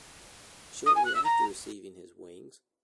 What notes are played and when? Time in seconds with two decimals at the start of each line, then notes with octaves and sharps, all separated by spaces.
0.86 D#6
0.96 G#5
1.05 F#6
1.15 E6
1.25 A#5